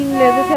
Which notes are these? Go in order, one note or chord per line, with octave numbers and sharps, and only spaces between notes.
F#4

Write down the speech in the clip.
inglés decía